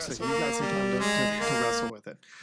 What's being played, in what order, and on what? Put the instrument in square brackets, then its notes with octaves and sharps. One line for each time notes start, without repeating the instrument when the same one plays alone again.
[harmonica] A#3
G3
G#3
G#3
A#3